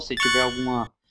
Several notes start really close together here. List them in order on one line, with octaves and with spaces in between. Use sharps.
A6 C#6 F#6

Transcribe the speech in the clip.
Se tiver alguma,